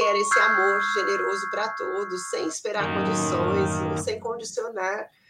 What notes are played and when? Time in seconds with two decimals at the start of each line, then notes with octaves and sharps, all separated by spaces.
0.01 C#6
0.31 C#6 E6 F6 G6 G#6 C7
2.81 A1 F#2 D#3 A#3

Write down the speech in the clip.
era esse amor generoso para todos, sem esperar condições, sem condicionar